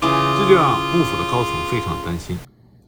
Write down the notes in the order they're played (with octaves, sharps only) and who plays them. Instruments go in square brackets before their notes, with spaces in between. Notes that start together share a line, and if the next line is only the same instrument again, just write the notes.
[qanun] C#3 E3 [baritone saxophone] F4 [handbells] D6 D#6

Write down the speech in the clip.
这就让幕府的高层非常的担心。